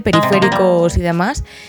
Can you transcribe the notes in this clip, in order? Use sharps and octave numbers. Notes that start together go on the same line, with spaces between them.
G#3
C3
F3
A#3
G3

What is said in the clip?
Periféricos y demás.